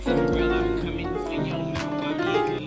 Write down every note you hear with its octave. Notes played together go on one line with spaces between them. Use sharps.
D3 F3 A#3 C#4 B4
A#4
F4
F#4
F4
F#4
G#4
E4
D4
C3 D#3 G3 D#4
E4
D4
D4
D4
D#4
F4
G4
G#4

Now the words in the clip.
bitches, girl. I'm coming for your mouth. I'm hitting